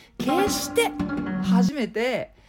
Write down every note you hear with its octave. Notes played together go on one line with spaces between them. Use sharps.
B3
C4
C#4
D4
D4
C#4
B3
F#3
F#3